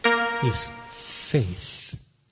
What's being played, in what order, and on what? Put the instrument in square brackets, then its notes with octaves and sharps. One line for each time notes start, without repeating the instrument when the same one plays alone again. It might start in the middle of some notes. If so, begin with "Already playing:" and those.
[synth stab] A#3 A#4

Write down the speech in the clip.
is faith